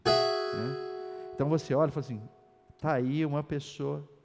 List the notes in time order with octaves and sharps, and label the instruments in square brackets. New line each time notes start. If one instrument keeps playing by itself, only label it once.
[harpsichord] F#4 G#4 E5